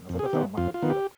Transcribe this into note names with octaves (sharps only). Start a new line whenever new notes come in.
F2
G#4
G4
D#3 B3
F2 F4
F4
D#3 B3
G4